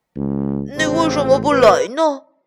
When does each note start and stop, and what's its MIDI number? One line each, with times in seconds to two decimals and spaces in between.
0.16 0.64 37
0.75 1.49 33
0.75 1.39 49
0.75 1.39 53
0.75 1.39 60
1.51 1.71 33
1.51 1.82 71